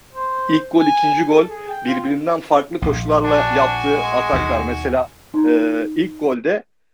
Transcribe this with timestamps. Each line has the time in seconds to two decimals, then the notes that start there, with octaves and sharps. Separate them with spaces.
0.13 C5
0.80 G#5
1.30 A4
1.48 G#4
1.69 G5
1.87 F4
2.82 A#1
3.24 D4 F#4 G#5
3.95 G#3
4.33 D#2 B2
5.34 D#4